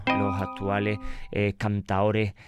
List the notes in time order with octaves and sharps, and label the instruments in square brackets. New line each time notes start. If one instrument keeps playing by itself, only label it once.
[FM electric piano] C4 D#6 [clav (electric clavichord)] C5 D#5 [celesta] G5 B5 D7